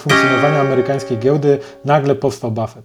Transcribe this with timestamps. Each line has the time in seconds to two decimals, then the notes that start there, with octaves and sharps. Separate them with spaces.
0.09 C#4 G4 D#5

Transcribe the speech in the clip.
funkcjonowania amerykańskiej giełdy nagle powstał Buffett.